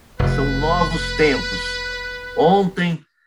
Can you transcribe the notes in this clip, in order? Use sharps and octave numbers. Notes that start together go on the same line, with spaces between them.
F1 B4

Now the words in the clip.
São novos tempos. Ontem,